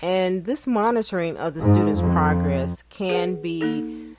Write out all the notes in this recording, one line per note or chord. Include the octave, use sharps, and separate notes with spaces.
G#2
F2
G#4 B4 F#5
A#3 D#4 A4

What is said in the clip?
And this monitoring of the student's progress can be